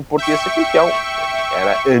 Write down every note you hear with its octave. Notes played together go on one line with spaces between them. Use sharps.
E5 G5 C#6